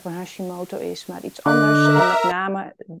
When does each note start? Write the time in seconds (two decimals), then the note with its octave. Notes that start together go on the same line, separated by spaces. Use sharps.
1.46 D3 D#5 D6 F#6
1.82 A#4 E5 A#5